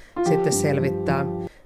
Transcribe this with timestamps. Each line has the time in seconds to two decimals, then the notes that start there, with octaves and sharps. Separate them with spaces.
0.16 F4
0.26 F3 G4
0.52 G2
0.80 F3
1.07 F3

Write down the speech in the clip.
sitten selvittää.